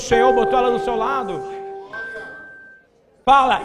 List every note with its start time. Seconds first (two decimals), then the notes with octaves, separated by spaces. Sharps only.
0.12 G4 G5 G6
1.93 G6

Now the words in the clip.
Senhor botou ela do seu lado. Fala,